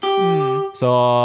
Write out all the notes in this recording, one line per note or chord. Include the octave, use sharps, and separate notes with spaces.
G4